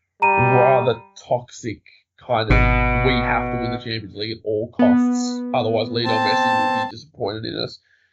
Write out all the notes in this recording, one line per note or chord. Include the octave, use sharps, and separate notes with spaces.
G3 A#5 D#7
G#1 B2
B3
C4 A5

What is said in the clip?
rather toxic kind of we have to win the Champions League at all costs, otherwise Lionel Messi will be disappointed in us.